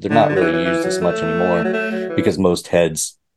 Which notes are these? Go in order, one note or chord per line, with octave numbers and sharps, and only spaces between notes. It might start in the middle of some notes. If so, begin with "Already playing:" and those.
D3
D3
F#3
E3
E3
E3
F#3
A3
F#3
A3
F#3
E3